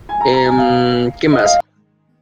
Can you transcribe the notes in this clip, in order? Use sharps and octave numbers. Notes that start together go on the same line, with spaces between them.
G#5
A#5
A#5
G#5
F5
D#5
F5